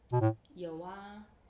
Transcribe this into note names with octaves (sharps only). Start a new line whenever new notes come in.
B2
A2